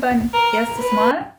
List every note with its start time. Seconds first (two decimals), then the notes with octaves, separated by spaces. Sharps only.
0.34 A#4
0.80 B4